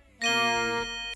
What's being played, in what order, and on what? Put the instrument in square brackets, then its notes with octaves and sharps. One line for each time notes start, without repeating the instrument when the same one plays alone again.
[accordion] A#3 [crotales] A#6 D#7 G7